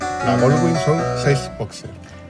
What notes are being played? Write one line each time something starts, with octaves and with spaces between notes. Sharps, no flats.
F#3 D4
C#4
B2
D4
F#3
D4
F#3 E4
B2
F#3